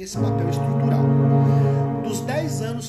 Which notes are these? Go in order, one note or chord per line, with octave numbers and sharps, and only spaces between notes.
A2 C#3 A#3